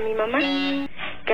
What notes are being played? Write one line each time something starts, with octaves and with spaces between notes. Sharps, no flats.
C#4 C#5 F#5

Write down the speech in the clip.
mi mamá que